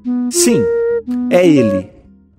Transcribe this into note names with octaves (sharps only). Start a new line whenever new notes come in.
B3
F4
A#4
B3
C#4
C#5